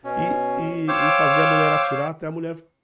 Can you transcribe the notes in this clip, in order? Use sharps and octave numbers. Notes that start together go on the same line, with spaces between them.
B2 C#4
C5 C#5 F5 G5 D6 E6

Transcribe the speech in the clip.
e, e, e fazia a mulher atirar até a mulher